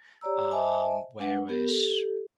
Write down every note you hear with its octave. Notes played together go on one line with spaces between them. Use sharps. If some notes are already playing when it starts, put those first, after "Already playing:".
G4 C#5 D5 A#5 E6
C5 D#5 E5 G#5 A5
G#3 D4 B4 F#5
B3 G4 A#4
G4 A4